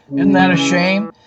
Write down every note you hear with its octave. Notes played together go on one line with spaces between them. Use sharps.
C#3 G#3 C#4
F#3
F#3
E3